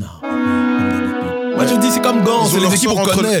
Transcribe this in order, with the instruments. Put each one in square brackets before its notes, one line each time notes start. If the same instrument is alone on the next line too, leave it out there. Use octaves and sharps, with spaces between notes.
[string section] B3 [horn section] C#4 D#4
[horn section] G#3 E4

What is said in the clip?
Non, ils vont y- comme d'habitude. Moi, Ouais. je te dis, c'est comme Gant, Ils c'est les leur équipes sort on entre- connaît.